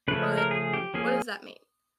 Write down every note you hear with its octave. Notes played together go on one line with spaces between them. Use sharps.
C#3 F3 A3 C#4 B4
A#4
G#4
G4
F3 A#3 C#4 G#4